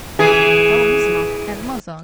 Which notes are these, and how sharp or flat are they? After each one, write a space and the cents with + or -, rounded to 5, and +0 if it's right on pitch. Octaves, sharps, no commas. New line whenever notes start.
E3 +0 G#4 +5